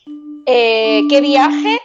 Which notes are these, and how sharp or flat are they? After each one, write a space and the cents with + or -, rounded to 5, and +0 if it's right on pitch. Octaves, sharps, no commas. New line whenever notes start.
D4 +20
D4 -5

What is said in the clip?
Eh, qué viaje,